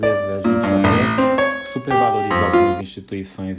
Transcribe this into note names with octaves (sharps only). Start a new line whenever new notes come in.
D5
A#2
G2
A1
C4
C#5
G4
F2
F4